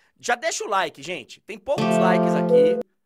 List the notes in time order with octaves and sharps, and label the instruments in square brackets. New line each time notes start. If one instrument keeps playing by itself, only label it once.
[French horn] F3 [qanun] A3 G4
[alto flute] B4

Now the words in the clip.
Já deixa o like, gente. Tem poucos likes aqui